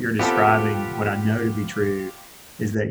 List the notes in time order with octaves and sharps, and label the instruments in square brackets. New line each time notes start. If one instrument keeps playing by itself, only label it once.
[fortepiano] B3 C4 A4 [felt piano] F4 [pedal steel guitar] G4